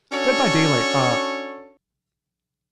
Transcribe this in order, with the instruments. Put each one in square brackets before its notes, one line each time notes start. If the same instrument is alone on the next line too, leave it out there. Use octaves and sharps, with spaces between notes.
[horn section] C#4 D4 F#4 A4 C#5